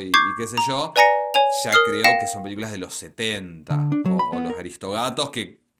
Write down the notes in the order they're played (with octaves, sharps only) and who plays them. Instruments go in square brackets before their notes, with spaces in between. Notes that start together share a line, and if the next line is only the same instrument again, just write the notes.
[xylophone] C#6 D6 G6 G#6 C7
A#5
B4 D5 G#5 A#5 A#6 C#7
C#5 G#5 F7
A#4 D#6 F6 C7
F5 G5 A#6 C#7 E7
[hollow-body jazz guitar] D3
D4
F#3
B5
B3
A#4